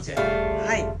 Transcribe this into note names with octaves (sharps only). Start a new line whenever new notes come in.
C#3 G3 A3 F4 F5